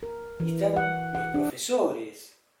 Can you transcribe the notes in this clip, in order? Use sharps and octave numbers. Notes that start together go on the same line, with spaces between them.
A#4
E3
F#5
F#5
D4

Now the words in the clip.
y están los profesores,